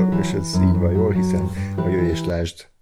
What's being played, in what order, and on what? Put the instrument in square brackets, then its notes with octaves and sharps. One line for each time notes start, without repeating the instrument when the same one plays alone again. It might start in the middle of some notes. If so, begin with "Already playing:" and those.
Already playing: [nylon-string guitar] F#3
E3
E3
F#2
F#2
F#3
F#3
G2
G2
E3 G4 B4
E3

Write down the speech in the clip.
és ez így van jól, hiszen a jöjj és lásd